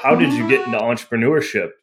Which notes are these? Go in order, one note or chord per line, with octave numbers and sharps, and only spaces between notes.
B3
C#4
D4
E4
F#4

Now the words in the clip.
How did you get into entrepreneurship?